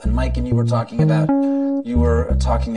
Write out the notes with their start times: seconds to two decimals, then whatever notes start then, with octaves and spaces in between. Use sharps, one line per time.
0.05 B1
0.52 A#2
0.99 D#3
1.29 C#4
1.96 D#2
2.30 C2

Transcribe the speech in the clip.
and Mike and you were talking about you were talking